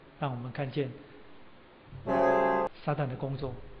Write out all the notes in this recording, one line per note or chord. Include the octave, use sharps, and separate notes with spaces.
C#3 F#3 G3 A3 G#4 C5